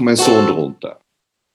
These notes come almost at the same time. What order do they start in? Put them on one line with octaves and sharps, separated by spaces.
F#4 A4 C4